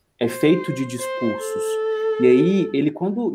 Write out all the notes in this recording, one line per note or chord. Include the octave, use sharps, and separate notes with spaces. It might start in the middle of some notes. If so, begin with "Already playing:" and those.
C5
C5
A4